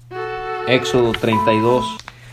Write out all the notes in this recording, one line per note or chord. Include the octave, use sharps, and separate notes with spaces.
F#4 A4
A3 B5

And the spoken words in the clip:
Éxodo 32.